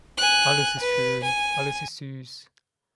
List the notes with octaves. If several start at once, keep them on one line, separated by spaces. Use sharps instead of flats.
G#5 F#6
B4
G#5